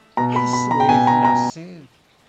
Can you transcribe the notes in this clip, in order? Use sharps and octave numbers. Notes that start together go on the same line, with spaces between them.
B2 A#5
B5
B5
A#5
G5
B2 G#5
A#5
A#5